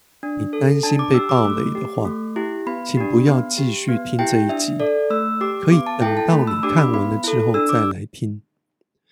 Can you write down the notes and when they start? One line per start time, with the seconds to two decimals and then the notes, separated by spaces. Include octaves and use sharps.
0.23 D4
0.53 A4
0.83 D4 A5
0.99 D6
1.14 G4 E6
1.29 D6
1.45 A3
1.75 G4
2.05 A3
2.36 E4 G4
2.66 B3 B5
2.97 D4 G4
3.28 B3
3.58 G4
3.89 B3
4.19 E4 G4 G5
4.49 D4 E5
4.80 A4 D5
5.10 A3 E6
5.41 G4 D6
5.71 B3 D6
5.86 A5
6.02 E4 A4 G5
6.17 A5
6.32 A3 B5
6.47 E6
6.63 D4 G4 D6
6.78 B5
6.93 B3 B5
7.24 E4 A4
7.54 D4 E6
7.69 D6